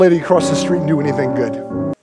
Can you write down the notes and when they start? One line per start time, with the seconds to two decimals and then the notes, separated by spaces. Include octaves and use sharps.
0.11 D4
0.34 F#2 D#3 G3 C#4
0.68 D4
1.02 A#2 G3 D4
1.25 C#4
1.70 C3 D#3 F#3 C#4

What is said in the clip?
lady across the street and do anything good.